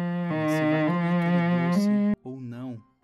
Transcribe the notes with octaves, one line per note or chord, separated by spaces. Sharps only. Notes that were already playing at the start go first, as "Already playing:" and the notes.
Already playing: F3
D#3
F3
G#3